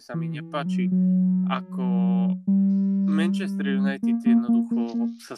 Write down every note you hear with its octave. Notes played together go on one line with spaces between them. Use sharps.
E3
D3
E3
F#3
F#3
G3
A#3
A#3
A#3
A#3
A#3